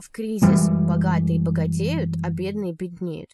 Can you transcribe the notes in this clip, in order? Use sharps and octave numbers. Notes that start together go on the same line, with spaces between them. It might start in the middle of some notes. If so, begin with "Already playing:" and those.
F#2 E3 G3 G#3